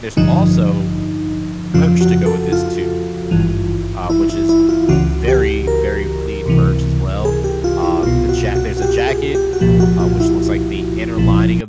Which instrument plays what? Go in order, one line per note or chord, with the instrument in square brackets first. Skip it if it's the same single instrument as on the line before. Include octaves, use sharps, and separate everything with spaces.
[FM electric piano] A1 G2 D3 F3 D#4
F2 C#3 F3 F4
F#4
A4
F4
G#1 G2 E3
E4
E4
E4
F4
C#2 C#3 E3 F#4
G4
A#4
C#2 C3 E3
G#4
G4
F4
E4
C2 B2 F4
F#4
F#4
F#4
G4
G#4
G4
F#4
C2 A#2 F3 G4
F#4
F4
E4
B1 A#2 F3